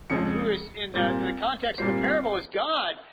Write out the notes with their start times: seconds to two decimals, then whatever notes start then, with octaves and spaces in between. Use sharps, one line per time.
0.10 F2 C#3 F3 G#3 C#7
0.94 A#2 G3 C4
1.78 A#2 G3 C4 C7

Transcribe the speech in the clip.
who is in the, the context of the parable is God,